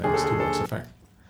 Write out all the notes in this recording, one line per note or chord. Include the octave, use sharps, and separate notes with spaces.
D#2 D3 G#4
A4
G#4
A4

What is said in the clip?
i hennes tobaksaffär.